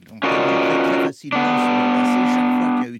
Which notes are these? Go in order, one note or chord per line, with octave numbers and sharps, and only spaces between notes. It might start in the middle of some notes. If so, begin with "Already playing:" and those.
C#4 F4 F#4 A#4 D5 D#5
B3 D4